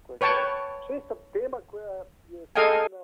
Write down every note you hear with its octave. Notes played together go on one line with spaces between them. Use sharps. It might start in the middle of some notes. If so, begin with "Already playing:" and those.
B4 C#5 G5 A5
G#4 A4 D#5 F5 G5 G#5